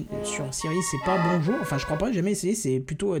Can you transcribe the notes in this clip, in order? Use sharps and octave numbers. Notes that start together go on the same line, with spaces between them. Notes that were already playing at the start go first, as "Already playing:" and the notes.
F2 G#3
A#5 C#6
F2 A2 C#4 D#5 A5 B5
B4 C#5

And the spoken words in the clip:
sur Siri c'est pas bonjour, enfin je crois pas, j'ai jamais essayé, c'est plutôt euh,